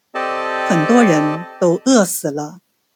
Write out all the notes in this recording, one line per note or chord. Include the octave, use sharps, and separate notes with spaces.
C4 G4 A4 D5 D#5 A5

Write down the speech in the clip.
很多人都饿死了，